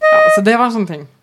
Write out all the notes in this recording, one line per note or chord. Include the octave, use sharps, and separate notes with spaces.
D#5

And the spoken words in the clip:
ja. Så det var en sånn ting.